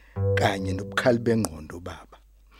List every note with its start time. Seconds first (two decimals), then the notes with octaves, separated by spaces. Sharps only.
0.16 G2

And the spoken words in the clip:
kanye nobukhali bengqondo baba